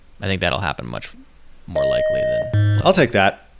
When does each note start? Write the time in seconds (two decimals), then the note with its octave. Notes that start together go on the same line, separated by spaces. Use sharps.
1.76 D#5
2.54 G#2